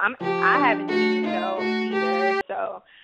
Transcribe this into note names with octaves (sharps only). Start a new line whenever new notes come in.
F3 G4
D4
A3 F#4
D#4 F4
A3 F#4
A3 G4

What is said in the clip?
I'm I haven't seen the show either, so